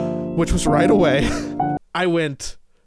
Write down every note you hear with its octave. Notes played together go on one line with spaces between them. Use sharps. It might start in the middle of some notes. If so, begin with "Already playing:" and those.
Already playing: G2 D3 F3 A#3 E5
G2 D3 F3 A#3 F5
D3 F3 F#5